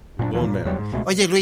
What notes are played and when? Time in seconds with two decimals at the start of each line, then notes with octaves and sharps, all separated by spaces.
0.19 A#2 B3 D4
0.34 D#2 E3 F3
0.47 A#2
0.65 E2 F#3 G3
0.79 G#2
0.92 C#2 B2 G#3 A3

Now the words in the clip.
bone marrow. Oye, Luis.